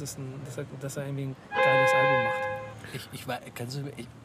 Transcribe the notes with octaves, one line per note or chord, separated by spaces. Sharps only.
C5 G#5